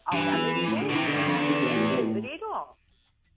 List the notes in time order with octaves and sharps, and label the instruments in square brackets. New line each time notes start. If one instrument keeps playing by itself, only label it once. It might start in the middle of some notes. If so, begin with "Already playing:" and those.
[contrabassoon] G2 [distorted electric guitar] E3
[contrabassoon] E2
F2
A2
D3
[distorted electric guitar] B2
[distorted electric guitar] C3 [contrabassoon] E3
[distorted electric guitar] B2
[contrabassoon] D3
[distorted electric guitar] G2
[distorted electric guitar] F2 [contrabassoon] D3
[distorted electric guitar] E2 [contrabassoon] D3
[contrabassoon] D3
B2
A2
C3
B2
A2